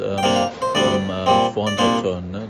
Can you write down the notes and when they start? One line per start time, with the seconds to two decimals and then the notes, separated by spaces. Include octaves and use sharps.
0.18 G5
0.23 C3 A#3 D4 F5
0.36 F5
0.62 C5
0.75 D2 C3 G3 D4 D5
1.26 A#2 G3 C4
1.67 D5
1.78 C2 A#2 A#3 D4 C5